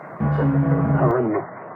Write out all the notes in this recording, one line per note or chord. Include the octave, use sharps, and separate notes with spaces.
D2
C#3
E3
D2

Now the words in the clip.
ذكرت السبب. أظن.